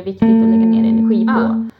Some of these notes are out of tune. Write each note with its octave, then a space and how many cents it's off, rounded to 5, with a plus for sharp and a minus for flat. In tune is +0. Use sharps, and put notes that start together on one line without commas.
A3 +35